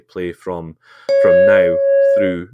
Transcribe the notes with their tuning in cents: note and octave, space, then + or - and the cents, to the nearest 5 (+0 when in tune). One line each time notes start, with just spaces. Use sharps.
C#5 -5